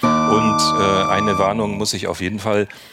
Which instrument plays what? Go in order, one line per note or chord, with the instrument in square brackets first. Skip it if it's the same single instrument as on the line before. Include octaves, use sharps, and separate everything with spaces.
[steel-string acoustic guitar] D#2 D4 [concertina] D6